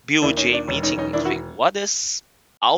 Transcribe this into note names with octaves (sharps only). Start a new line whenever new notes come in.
D#2 D4 E4
C#4 D#4
D#3
D4
E1 C#4
C#4 D#4
E1
C#4 D#4
D#3 D4 E4
E4 F#4